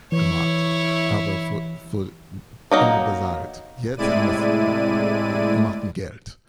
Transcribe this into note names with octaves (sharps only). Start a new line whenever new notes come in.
E3 E4 C#5
F#3 A#3 D#4
A2 C3 G#3 E4 D5 D#7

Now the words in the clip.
gemacht. Aber für, für, ohne bezahlt. Jetzt irgendwas machen Geld.